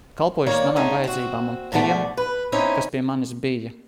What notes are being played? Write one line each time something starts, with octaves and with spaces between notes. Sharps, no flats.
D#3 A#3 C#5 D5 F5
D3 G#3 A3 C#4 D#4
C4 F#4
G#2 B2 D3 A3 D5
B4
C4 C#4 D#4 E4